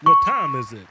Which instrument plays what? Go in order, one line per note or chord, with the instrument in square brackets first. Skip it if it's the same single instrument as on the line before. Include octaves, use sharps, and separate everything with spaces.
[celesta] C#6